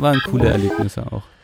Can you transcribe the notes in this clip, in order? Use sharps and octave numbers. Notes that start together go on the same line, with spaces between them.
G#5 D#6 E6 G6 G#6 A#6
G3
D#2 C3 D#4 A4 B4 G#5
G4
E4 G#4 G5